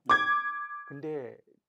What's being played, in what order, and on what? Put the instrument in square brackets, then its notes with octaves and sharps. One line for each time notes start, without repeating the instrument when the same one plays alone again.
[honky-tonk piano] D6 G#6